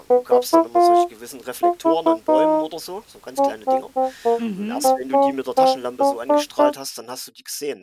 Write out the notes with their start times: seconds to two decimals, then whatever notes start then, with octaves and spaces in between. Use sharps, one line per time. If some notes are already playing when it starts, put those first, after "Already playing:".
0.10 B3
0.31 B3
0.53 E4
0.75 F4
1.63 F4
1.85 E4
2.06 E4
2.28 D#4
3.38 C#4
3.67 C4
3.96 C4
4.25 A#3
4.84 C4
5.13 C#4
5.57 C4
6.01 C#4
6.30 D4
6.59 D4